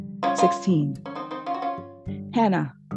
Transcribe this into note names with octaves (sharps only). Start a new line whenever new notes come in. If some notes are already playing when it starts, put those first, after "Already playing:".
C#4 F4
C#4 F4
C#4
C4 D#4
C4 D#4
C#4 F4
F#4
C#4 F4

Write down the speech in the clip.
16. Hannah